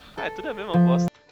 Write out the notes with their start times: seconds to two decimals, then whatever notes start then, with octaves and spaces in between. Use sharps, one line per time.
0.18 A4
0.73 F3